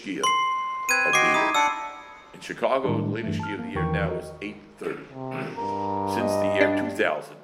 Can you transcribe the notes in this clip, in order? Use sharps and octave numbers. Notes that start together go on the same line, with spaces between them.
C6 C7
C4 B4 G#6 D#7
F#4 D#5 G5 D6 C7
D#4 E4 G4 D#6
D4 D5 F#5 E6
A2 D#3 G3 G#3 D4
G2 E3 A3
A5 F6
A#3
E2 D#3 E3 A#4 G5 C#6
F#4 A#4 D#5
C3
G2 A#4
D#5
D4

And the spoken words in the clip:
Shkia of the year. In Chicago, the latest Shkia of the year now is 8.30. Since the year 2000,